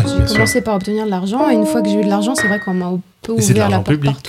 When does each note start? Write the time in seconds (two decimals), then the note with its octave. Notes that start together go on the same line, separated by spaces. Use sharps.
0.04 C#4
0.35 B6
1.40 D#4
2.38 A#6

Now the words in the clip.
Ouais, J'ai commencé par obtenir de l'argent, et une fois que j'ai eu de l'argent, c'est vrai qu'on m'a un peu Et c'est de ouvert la l'argent porte public partout.